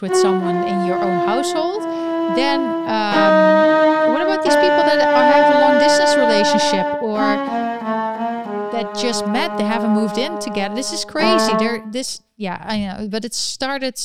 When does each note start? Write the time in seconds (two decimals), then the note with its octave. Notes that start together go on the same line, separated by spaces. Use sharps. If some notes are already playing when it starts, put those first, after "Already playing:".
0.09 F#4
0.42 F4
1.76 E4
3.11 D#4
4.46 D4
7.16 C#4
7.50 A#3
7.83 A3
8.17 A#3
8.50 G#3
11.19 A3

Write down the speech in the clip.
with someone in your own household. Then, um, what about these people that are have a long distance relationship or that just met? They haven't moved in together. This is crazy. They're this, yeah, I know, but it started